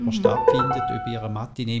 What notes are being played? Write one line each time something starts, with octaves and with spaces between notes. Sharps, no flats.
B4
A5
B4
E6
F#5